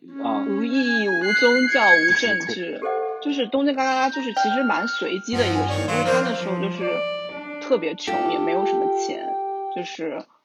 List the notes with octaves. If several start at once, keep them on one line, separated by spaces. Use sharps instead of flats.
C#4
G#5
F#6 C7
G#6 C#7
G4 A4 C5 D#5 F#5
G6
A#5
G5 F6
G2 F3 C4 F#5
G2 G#5
D#3 C#5 D5
D#3 F#3 C5 F5
F3 A#3 C4 D4 C5
F3
D5
D4
F4 G4 A4 G5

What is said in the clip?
啊？无意义、无宗教、无政 治，就是东京嘎嘎嘎，就是其实蛮随机的一个事情，就是他那时候就是。特别穷，也没有什么钱，就是